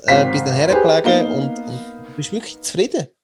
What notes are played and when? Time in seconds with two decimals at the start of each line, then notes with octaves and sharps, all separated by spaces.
0.08 G#1 C4 F5 B6
0.70 G4 G#4 B4 C5
1.04 A#3 B3 D#4 F5 G7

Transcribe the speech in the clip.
äh, bin dann hergelegen und, und du bist wirklich zufrieden.